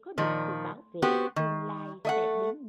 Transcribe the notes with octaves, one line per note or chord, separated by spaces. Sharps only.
A#2 D#3 F3
B3 C4 F#4 G4
D#3
A3 D#5 F#5